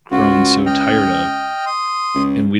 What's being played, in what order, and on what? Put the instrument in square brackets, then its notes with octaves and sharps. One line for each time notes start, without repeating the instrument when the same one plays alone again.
[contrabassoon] C#2 [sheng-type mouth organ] F4 F#4
[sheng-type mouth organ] D#5 G5 F6
C6 D#6
[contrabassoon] C#2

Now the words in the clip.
grown so tired of. And we